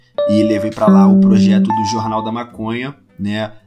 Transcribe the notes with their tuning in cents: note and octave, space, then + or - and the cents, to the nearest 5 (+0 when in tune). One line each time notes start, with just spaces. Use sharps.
D5 -10
G3 -25
A5 +0